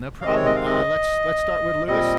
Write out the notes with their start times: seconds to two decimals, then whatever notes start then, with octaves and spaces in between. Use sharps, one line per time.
0.21 F5
0.25 C3 D#3 G#3 C4 D#5
0.36 C#5
0.45 D#5
0.56 F5
0.66 D#5
1.87 A#2 G3 C4 D#5